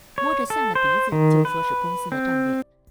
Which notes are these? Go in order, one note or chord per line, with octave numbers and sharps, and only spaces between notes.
C#5
A4
C5
D#3
B4
C4